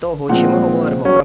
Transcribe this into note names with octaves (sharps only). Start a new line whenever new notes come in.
A#2 F3 G#3 C4 F#5
F#3 C#4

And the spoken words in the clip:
того, чи ми говоримо про